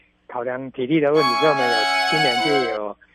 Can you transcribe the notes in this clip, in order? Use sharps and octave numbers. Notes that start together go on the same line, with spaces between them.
C#4 E5 G#5 C#6
F#5
E4 C5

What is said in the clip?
考考量体力的问题，所以我们有今年就有